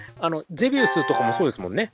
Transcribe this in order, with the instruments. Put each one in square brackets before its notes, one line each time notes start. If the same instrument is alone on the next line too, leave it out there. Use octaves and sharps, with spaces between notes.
[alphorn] G4 [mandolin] C5 A5
[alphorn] A#2 [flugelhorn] G5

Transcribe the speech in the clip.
あの、ゼビウスとかもそうですもんね。